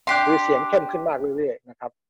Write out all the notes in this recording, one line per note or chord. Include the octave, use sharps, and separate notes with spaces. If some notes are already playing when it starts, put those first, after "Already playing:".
D4 G4 C6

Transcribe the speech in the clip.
คือเสียงเข้มขึ้นมากเรื่อยๆนะครับ